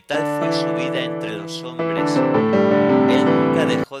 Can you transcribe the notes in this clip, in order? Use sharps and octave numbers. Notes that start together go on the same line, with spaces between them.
D3 D4
E3 E4
E3 E4
D3 D4
C3 C4
A2 A3
G2 G3
D3
C3
D3
E3